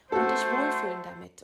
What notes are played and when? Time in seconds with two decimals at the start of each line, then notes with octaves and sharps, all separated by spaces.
0.12 A3 F#4 A4 C5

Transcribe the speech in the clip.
und dich wohlfühlen damit.